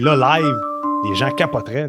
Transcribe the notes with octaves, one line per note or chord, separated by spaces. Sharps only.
D4 E6
D6
D5 E6
D6
D4 C6
D5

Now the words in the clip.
là live. Les gens capoteraient.